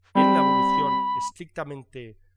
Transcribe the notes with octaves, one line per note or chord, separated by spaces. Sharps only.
G3 C4 B5